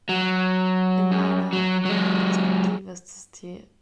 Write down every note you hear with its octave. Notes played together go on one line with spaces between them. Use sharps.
F#3
F#2
F#3
F#3 G#3